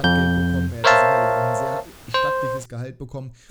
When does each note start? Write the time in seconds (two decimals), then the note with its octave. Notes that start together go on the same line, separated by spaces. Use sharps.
0.04 F2 G6
0.84 A#4 C5 C#5 E5 F5 A5
2.14 C5